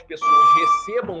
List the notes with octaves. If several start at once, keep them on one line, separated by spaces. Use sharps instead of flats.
D6